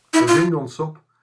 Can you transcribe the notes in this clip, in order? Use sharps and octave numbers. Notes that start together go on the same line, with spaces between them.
E4
F4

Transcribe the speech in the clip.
we winden ons op.